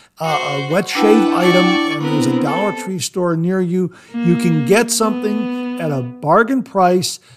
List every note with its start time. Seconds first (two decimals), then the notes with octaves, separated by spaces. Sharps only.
0.24 F#4 C5
0.95 D4 E4 B4 F#5 G5 A5
1.39 D5 C#6
2.01 B3 C4 A#4 B4
2.46 A4
4.11 A#3
5.01 B3